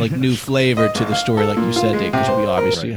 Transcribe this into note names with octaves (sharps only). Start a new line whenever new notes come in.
D#5
G#1
F5
A4
A#2
F4
G#3
C3
C5
A#4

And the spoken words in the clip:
like new flavor to the story, like you said, Dave, because we obviously Right.